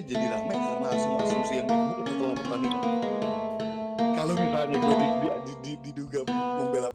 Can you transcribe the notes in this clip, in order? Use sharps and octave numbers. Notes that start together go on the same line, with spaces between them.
A3
B3
A3
G#3
A3
A#3
C#4
C#4
C4
B3
A#3
G#3
A3
A3
A#3
A#3
B3
A#3
A3
A#3
B3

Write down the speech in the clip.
jadi ramai karena asum-asumsi yang dibuat setelah pertandingan. Kalau misalnya gue di, di- di- di- diduga membela